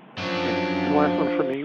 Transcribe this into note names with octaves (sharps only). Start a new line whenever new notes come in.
F#2 F3 F#3 D4